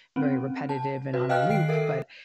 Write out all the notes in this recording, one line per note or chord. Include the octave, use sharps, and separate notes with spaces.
C4 C#4
A5
F#4 B4
D#5 F5 G5 F6 F#6
D#3 G5 C7 D7
A4 A#4 E5